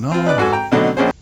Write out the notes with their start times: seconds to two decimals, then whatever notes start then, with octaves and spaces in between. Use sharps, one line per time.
0.12 C4 F4
0.26 D#4 B4 D5 F#6
0.38 G#2 F#4 A4 G#5
0.52 G5 A#5
0.72 B2 D3 F#3 A3 C4 D#4
0.97 A#1 A#2 C#4 G#4 C5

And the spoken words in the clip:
no.